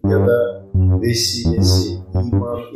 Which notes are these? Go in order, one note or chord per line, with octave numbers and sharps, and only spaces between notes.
G2
F#2
E2
G2
F#2
F#2
G2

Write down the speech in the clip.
ya da vesilesi iman